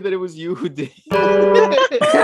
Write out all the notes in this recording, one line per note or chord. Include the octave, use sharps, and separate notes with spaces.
G3 G#4 B4 D5 B5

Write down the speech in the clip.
that it was you who did.